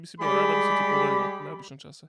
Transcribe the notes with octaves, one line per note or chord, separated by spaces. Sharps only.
G3 G#3 G4 G#4 B5